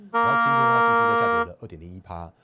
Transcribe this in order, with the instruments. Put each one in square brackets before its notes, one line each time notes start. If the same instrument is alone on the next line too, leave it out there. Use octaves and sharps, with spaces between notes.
[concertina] A#3 A#4